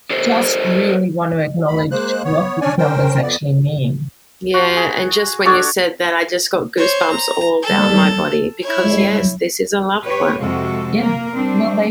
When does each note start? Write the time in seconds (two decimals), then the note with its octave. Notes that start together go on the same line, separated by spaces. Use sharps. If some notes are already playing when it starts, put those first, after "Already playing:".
0.10 G4 A4 C5 C#5
1.68 D2 B5
1.91 G#3 A#3 C5 F#6
2.24 B3 C#5
2.61 C#4 D4 C#5 D5 G#5
2.78 C#4 A#4 C5 G5
3.22 F2 B3 D5
4.54 F#4
4.76 G#4
5.45 D4 F#4 A4 C#5
6.77 C5 C#5
7.10 A#5
7.62 A4
8.62 E4 C#5
10.03 G4 B4 C#5
10.39 F2 C3 G#3 F#4 A4
10.95 A#3 A#4
11.32 G3 C4 D4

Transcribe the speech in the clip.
just really want to acknowledge what these numbers actually mean. Yeah, and just when you said that, I just got goosebumps all down mm. my body because, yeah. yes, this is a loved one. Yeah. Well, they